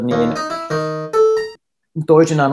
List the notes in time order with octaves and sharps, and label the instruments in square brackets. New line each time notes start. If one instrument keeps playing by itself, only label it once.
[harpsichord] D#2
D#4
E4
D#3
A4
A#5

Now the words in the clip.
niin toisinaan